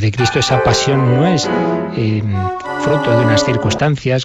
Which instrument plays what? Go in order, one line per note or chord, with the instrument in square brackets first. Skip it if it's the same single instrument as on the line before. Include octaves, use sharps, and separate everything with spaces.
[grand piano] G5 D6 F#6 A6 D#7
G4 A4 C5 D#5 G5
B3 G4 C6
D4 F#4 B4 D5
F3 F#3 G#3 B3 E4
[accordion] F#4
C#3 D4 B5
D2 A2 C#3